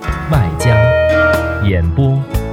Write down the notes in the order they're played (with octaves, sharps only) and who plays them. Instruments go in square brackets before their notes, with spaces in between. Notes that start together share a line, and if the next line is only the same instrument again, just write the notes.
[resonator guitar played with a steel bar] F2 F#3
[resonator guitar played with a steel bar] A#4 [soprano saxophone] D#5
[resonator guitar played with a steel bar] A#3 D4 D#4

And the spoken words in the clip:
麦家，演播